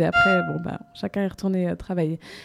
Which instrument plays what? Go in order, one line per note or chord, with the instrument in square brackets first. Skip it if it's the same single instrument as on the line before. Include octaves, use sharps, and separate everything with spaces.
[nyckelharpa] F5